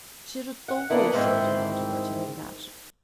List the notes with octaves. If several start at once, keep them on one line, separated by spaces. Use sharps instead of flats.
F#5
D3 A#3 B3 E4
G#2 D#3 C4 E4 G5